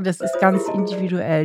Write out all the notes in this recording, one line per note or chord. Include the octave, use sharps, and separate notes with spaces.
B4 C5 E5
F4 C5 C#5 D#6
E4 F4 G4 G#4 A#4
D#5 A5 A#5 C6
G#4
D5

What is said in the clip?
Das ist ganz individuell.